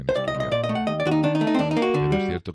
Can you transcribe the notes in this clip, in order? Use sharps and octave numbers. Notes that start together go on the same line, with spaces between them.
C5
C2 D5
D#5
C2
D#5
A#2 D5
D#5
A3
F#5
D#2 D#5
D5
D#2 F#4
D#4
D#3 D4
D#4
A3
D#4
C4
D#2 D4
D#4
A#3
F#4
D3
G3